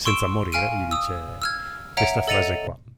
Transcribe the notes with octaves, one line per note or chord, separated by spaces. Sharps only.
C6 C#6 E6 D7 E7
F5 G#5 F6 D7 D#7
D#6 E6
E6 F6 G#6
C#5 E5 F#5 A#5 D7
A4 D#5 A6 C#7 D#7 F7